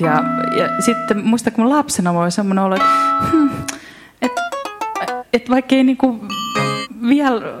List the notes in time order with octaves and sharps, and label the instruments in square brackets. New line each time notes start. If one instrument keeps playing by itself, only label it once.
[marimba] E3 B3 C#4 [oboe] E5
[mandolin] C#4 E5
[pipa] B4
F5
C#5
G#4
A4
G4
B3
[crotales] D6 F#7 G7
[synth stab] C#3 D#6 [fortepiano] G#3 C#4 C5 [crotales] D6 A#6 C7